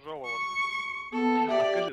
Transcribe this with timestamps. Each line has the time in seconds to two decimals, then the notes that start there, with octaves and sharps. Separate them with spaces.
0.25 C#6
1.12 B3 A4
1.49 G4 D5 E5